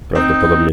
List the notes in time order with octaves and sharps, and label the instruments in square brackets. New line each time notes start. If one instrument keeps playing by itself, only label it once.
[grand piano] C4 [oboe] D#4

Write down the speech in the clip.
prawdopodobnie